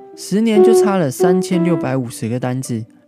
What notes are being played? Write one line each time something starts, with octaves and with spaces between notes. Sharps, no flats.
F#4
F#4
E4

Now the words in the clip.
十年就差了三千六百五十个单字。